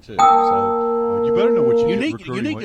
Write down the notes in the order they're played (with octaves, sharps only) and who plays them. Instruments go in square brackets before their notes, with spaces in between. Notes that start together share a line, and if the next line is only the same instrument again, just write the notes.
[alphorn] A#3 [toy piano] G5 D#6 [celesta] A5 E6